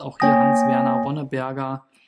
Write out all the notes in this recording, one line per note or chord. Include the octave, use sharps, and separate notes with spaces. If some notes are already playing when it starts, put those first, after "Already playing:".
A#3 C#5 G5 G#5 D#6 A#6